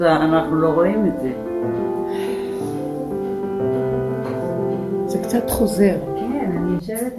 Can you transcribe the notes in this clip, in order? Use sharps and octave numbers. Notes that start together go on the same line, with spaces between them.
B3
A4
D4
B4
E4
E4
C4
A3
F4
B2
G3
G3
G3
B3
E3
D3
C4
C4
G3
B3
G3
C3
B3
B3
A3
C3
F3
G3
G3
G3
C4
A3
C4
C4
E3
E3
G4
G4
B3
D4